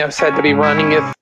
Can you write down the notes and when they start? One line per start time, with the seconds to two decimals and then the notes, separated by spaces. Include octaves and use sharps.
0.19 C#4
0.33 F#3
0.48 G#2
0.63 E4
0.78 C#4
0.91 C3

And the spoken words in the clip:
know, said to be running if